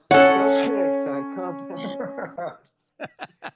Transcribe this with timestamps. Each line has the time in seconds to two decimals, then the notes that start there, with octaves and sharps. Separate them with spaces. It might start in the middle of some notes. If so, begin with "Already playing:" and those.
0.11 C#4 A4 C#5 F#5